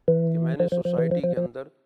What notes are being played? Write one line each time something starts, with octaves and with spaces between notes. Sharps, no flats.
E3
F3
F3
F3
E3
F3
F3
F3